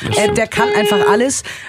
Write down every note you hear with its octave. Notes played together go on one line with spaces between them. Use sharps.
G#4
G#4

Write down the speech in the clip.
Äh, der kann einfach alles.